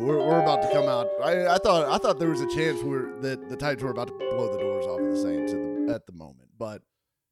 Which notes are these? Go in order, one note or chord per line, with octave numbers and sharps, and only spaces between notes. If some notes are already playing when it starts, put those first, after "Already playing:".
Already playing: F4
D#5
F5
G#4 G5
D#5
G4 D5
G4
G4
G4
F4
G#4
C4
G#4
G4
G4 C5
G4 C5
D4
G#4
D4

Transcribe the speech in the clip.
We're, we're about to come out. I, I thought I thought there was a chance where that the Titans were about to blow the doors off of the Saints at the at the moment, but